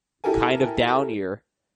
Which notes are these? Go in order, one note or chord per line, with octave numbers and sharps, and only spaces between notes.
E4 G4 A4 A#4 G#5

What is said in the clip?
kind of down year,